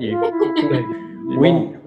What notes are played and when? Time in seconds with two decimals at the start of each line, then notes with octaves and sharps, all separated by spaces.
0.08 F4
0.31 E4
1.23 E4